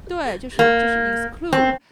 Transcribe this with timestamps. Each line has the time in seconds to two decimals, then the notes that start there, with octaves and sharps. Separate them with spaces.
0.59 A#3
1.53 C4